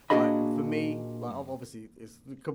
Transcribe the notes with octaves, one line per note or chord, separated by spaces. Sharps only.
A#2 D4 F#4 G#4 D#5 B5